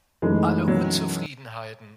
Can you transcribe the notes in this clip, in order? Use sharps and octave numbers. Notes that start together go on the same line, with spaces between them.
F#2 E3 G#3 A3 D#4
F#3